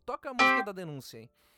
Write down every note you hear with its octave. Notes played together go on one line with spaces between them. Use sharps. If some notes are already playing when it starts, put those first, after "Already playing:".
C4 G4